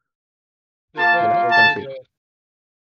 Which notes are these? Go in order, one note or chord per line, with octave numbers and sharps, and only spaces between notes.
A#3 F4 A5
A5